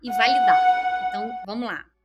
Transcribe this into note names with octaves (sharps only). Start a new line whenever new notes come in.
F#5